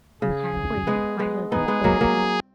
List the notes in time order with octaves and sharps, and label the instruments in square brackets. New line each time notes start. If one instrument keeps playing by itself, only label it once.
[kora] C#3 [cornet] G#4
[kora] G#3 B3
G#3 B3
[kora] B3 D#4 [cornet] G#4
[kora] G#3 B3
F#3 A#3
F#3 A#3